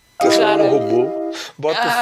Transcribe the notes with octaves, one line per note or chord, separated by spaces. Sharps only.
E4 G4 D#5 F5